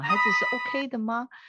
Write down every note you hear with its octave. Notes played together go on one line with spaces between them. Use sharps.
A#5
D#6
B5